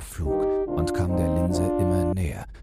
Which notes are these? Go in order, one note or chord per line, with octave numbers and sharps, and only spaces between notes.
G2 D#3 D#4 G4
D2 C3 D#3 D4 F4
F2 D3 F3 C4 D#4
D2 C3 F3 D4 F4